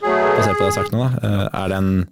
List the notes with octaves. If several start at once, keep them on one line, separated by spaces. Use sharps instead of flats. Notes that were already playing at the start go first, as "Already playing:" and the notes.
B2 F#3 A3 G#4